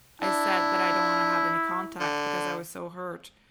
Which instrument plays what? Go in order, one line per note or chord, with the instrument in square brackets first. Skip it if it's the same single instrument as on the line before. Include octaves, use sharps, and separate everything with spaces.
[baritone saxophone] D4 [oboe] E4
[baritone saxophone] D3